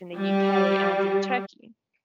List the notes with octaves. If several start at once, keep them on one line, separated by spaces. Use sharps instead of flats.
G3